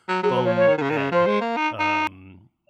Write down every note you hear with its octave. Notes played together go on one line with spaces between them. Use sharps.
F#3
F#3 G#4
C5
F3 C#5
C#5
D#3
D#3
C#3
D#3
C#3
F3 C5
G#3
A#3
D#4
D#4